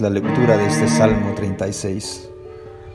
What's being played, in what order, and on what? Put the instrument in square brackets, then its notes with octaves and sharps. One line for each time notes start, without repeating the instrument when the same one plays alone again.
[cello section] A#2 D#3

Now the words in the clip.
la lectura de este Salmo 36.